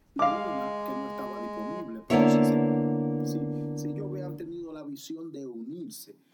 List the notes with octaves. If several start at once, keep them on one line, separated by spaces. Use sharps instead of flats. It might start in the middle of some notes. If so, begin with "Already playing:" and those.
G#3 F5 D6
D3 A#3 B3 E4 C#5